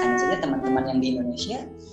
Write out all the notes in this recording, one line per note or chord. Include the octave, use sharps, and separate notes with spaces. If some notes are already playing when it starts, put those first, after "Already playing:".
Already playing: F#4
G4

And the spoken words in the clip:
Hanya saja teman-teman yang di Indonesia